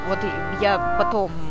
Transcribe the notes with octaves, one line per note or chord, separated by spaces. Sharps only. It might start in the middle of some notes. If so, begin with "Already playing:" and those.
Already playing: A3 D4 G4
A#3 D4 F4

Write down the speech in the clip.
Вот я потом,